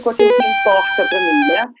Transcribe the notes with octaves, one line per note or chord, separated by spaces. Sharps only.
G#4
B4
G5
G#5
G5